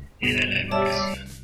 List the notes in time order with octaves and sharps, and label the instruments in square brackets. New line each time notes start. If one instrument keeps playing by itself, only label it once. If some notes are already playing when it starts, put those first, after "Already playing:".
[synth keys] G2 B2
[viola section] G3 D5 E5 [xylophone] C#5 A5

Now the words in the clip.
era la habitación